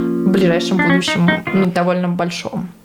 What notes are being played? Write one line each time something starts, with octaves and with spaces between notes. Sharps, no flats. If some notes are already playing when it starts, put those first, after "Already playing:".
Already playing: F3 A#3 C#4
D4
C#4
D#4
D#4
D#3 G#3 B3 F4